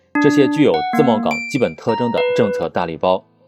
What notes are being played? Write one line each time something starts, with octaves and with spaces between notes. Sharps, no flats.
D4
F#5
A#3
D7
A#5
B4